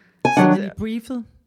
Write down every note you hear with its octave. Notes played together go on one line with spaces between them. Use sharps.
G#5
D#3 F#3 D4 F#5